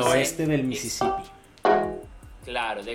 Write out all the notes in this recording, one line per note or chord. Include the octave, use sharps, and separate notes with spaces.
E3
G4
E3 G#3 F#4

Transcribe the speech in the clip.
oeste del Mississippi. Claro,